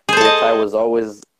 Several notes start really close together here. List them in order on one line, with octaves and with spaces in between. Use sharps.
G#4 C5 A4 A5 D#5